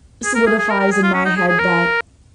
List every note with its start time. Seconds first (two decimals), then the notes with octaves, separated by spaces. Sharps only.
0.24 G#4
0.35 A#4
0.46 G#4
0.58 G#4
0.69 A#4
0.80 A#4
0.91 G#4
1.03 F4
1.14 C#4
1.25 D#4
1.36 G#4
1.48 G#4
1.59 A#4